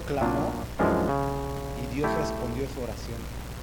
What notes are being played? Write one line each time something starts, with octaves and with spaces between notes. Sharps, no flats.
A#2 F#3 A#3 D4
F#2 E3 F3 G#3 D4 F4
C#3
A3 E4 G4